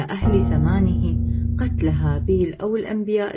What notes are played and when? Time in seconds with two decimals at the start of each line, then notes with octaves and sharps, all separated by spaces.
0.22 E1 A1 A#2